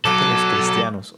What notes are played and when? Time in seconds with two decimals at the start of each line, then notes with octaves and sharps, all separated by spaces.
0.05 B1 F#3 A4 D6